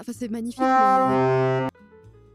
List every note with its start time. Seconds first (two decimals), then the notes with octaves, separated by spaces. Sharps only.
0.60 C4
1.05 C3